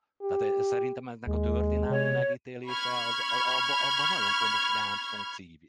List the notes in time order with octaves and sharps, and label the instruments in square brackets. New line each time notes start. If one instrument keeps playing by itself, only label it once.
[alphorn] G4
[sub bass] D#2 [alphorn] G#3
[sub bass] C3 [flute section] C#5
[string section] B5 C#6 F6 G#6